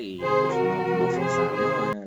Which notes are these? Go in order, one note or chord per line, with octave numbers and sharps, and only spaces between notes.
C3 D#3 G#4 C5
F#4 A#4
C3 F3
G#4 C5
C3 D#3 G#4 C5